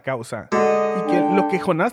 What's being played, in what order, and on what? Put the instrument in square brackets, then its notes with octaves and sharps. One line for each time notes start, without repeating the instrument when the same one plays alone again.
[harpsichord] D3 [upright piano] G#3 F#4 [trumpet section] D#5
[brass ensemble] D4 [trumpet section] G5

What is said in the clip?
causa y que lo que Jonás